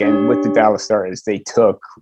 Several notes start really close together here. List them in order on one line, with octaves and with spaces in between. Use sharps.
D4 C#5 G4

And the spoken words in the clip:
And with the Dallas Stars, they took